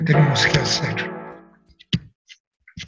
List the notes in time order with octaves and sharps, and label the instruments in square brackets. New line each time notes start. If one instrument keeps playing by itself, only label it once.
[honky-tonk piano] A1 E3 F#3 A4 F5 A#6